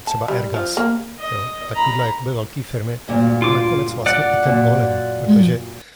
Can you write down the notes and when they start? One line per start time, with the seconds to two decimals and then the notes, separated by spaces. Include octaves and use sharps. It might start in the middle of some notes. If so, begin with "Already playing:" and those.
0.07 A5
0.28 G3
0.54 F3
0.77 A#3
1.19 D#5
1.75 A#5 B5
3.08 D2 G2 A#2
3.42 F4 D6
4.06 D5 F#5
4.45 F#2 A#2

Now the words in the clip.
třeba Airgas. Jo? Takovýhle jakoby velké firmy a nakonec vlastně i ten All-in, protože